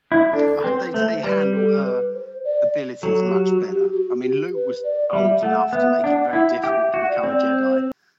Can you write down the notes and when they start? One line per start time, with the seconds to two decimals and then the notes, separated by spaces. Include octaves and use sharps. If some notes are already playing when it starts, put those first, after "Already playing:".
0.12 E4
0.33 D4 A4
0.58 A4
0.64 C4 B4
0.93 A3 C5
1.24 G3 B4
1.54 A4
1.83 B4
2.14 C5
2.44 D5
3.03 F#3 A4
3.27 G4
3.49 F#4
3.70 G4
3.93 F#4
4.23 G4
4.54 B4
4.84 D5
5.13 G3 E5
5.43 A3 F#5
5.73 B3 E5
6.04 D4 F#5
6.33 E4 F#5
6.64 G4 E5
6.94 F#4
7.09 D5
7.24 C4
7.52 C5